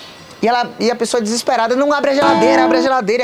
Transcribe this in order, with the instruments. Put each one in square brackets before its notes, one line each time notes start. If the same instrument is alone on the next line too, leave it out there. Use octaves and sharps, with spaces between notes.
[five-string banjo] A3 [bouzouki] E4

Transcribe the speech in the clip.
E, ela, e a pessoa desesperada, não abre a geladeira, abre a geladeira.